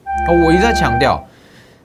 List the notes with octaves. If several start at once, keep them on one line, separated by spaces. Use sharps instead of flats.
C#2 G5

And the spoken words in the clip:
哦。我一再强调。